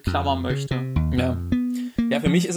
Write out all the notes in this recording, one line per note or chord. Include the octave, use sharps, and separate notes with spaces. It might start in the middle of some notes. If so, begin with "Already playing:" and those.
F2
C#3
C3
D#2
F2
B3
A#3
F3